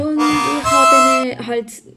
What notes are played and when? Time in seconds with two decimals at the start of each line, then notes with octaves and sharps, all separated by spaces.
0.18 A#3 B3
0.65 E5 C6 E6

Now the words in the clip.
Und ich habe dann äh, halt,